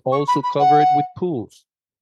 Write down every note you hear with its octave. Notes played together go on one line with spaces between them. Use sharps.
C#6
B5
B5
F#5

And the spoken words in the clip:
also cover it with pools.